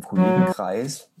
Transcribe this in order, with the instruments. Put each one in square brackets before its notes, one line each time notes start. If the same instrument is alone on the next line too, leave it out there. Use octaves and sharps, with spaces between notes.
[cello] F#3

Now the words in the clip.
Kollegenkreis,